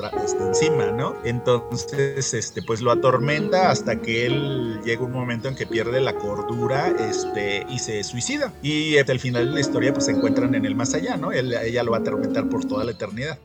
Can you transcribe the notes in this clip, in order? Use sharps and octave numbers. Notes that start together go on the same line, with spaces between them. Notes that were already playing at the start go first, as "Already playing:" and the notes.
G#4
F#4
A#4
A#4
G#4
F4
A#3
G#3
G#3
A#3
F4
D#4
F4
G#4
G#4
G#4
G#4
F#4
F4
F#4
F4
C#4
D#4
D#4
C#4
C#4
C4
G#3
A#3
C4
C#4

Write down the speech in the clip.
este encima, ¿no? Entonces este pues lo atormenta hasta que él llega un momento en que pierde la cordura este y se suicida. Y hasta el final de la historia pues se encuentran en el más allá, ¿no? ella lo va a atormentar por toda la eternidad.